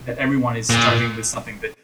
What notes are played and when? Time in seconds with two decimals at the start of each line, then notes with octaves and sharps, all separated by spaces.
0.70 A#2